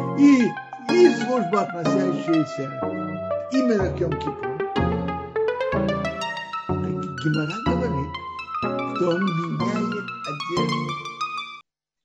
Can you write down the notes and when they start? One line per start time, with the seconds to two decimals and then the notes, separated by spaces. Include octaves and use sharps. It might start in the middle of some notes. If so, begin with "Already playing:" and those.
Already playing: C3 F3 A#3 C#4 C6
0.40 G#5
0.57 G5
0.73 G5
0.89 D3 F#3 A#3 G#5
1.05 G#5
1.21 F#5
1.37 F5
1.53 F5
1.69 F5
1.85 D3 F3 G#3 C#4 D#5
2.28 F5
2.33 E5
2.82 G2 D#3 F#3
3.31 D5
3.54 D#5
3.79 E2 C#3 F#3
4.12 A4
4.27 G#4
4.43 G4
4.60 G4
4.76 E2 C3 F3 A#3 C#4 G#4
4.92 A4
5.08 G#4
5.36 A4
5.48 B4
5.60 C5
5.72 E2 C#3 E3 G3 C#5
5.88 D5
6.05 E5
6.21 A#5
6.37 A#5
6.53 E6
6.69 F#2 D3 F#3
7.18 F#6
7.34 F6
7.50 E6
7.66 E2 C#3 F3 A#3 B5
8.14 C6
8.39 E6
8.54 D#6
8.62 B2 G#3 C#4 E6
8.79 D6
8.96 E6
9.11 F#6
9.21 C#6
9.27 D6
9.44 C#6
9.60 B2 F#3 A#3 C6
9.76 E6
9.92 F6
10.08 E6
10.24 D#6
10.40 C#6
10.57 D3 F3 A#3 C6
10.69 C6
10.72 C#6
10.89 D6
11.05 D6
11.21 D#6
11.37 D6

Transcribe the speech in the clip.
и, и службу, относящуюся именно к Йом-Кипуру, так Гемора говорит, что он меняет одежды.